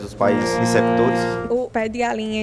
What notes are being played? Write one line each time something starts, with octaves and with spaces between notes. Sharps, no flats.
A#2 F3 A#3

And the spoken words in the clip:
dos países receptores? O pé de galinha